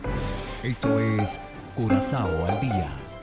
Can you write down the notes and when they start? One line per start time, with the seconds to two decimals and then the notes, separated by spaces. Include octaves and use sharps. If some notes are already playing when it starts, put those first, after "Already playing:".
0.04 B4
0.83 C#4
1.19 G5
1.90 C4
2.25 A#4
2.49 G5
2.71 F#5